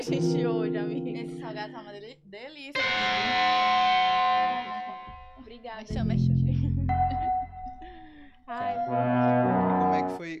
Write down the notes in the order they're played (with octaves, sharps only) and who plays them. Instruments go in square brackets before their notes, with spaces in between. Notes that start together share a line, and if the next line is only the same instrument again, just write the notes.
[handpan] D3 E3 C4 F4 A4 A#4
[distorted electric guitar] C5 F#5
[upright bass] F1
[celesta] F#5
[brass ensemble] F5
B2
F#2